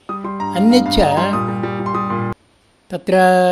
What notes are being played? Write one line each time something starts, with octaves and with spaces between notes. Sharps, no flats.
G3 D#6
G3 C6
G2 A#5
G2 F5
G2 F5
G2 F5
G2 D#5
A#5
G3 C6
A#2 D#6
G3
G3
G3
C6
G3 D#6
A#2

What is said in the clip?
अन्यच्च तत्र